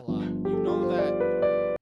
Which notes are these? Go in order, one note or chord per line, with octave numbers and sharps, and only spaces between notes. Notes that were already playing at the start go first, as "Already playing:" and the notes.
G1 G2 F3
G4
A4
F4
C5
D5
B4
D5